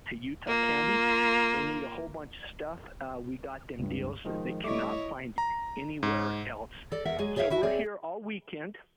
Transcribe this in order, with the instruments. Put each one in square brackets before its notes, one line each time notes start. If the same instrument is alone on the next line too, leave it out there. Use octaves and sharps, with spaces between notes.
[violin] A#3 F4
[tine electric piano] C#2 G2
D#3 F3 G#3
[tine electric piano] G3 A3 D6 [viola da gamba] E4 C#5 D#5
[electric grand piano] A#5
G#2
[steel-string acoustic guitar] A4 D5
E2 A#4 E5 F#5
F#3 G#3 G#4
G#4 C#5 D5 E5 F5
E4 F#4 E5
C4 G#4 C#5 D5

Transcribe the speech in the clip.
to Utah County. They need a whole bunch of stuff. Uh, we got them deals that they cannot find anywhere else. So we're here all weekend.